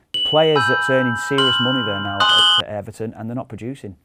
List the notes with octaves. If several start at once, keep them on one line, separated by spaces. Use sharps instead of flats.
F#7
G#5 B5 E6 G6
C6 F6 F#7
G#5 C6 D#6 F#6 F#7
G7
F#7